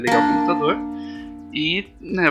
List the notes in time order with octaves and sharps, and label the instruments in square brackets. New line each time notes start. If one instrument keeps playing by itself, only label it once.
[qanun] A#3 D4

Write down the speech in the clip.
e ligar o computador, e né,